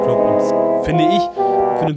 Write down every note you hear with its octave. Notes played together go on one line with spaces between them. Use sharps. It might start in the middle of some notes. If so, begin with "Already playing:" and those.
Already playing: C3 E3 G#3 B3
D#4
E4
F4
B2 G3 A#3 G4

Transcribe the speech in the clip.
Club. Und das finde ich, für einen